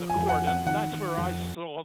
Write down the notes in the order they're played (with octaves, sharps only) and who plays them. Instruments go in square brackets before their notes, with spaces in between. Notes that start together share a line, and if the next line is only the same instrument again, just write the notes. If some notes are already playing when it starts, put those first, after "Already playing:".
Already playing: [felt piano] F3
[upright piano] G#5
[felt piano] F2
[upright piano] F#5
[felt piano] F3
[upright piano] F#5
[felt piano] D#3 [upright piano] F#5
[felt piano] D#3
F2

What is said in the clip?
the court? And, and that's where I saw